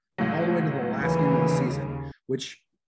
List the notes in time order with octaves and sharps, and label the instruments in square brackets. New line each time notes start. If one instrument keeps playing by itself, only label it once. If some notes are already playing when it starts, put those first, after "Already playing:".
[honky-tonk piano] C#2 A2 F#3
[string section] D#2 C#3 [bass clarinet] E3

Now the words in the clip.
all the way to the last game of the season, which